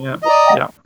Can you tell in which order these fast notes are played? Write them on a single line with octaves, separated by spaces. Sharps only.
D#5 A#5 D5 D#6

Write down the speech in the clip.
Yeah. yeah,